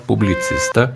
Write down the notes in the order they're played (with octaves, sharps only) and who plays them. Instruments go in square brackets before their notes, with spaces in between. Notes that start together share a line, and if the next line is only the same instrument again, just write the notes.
[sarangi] C5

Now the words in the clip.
publicistą,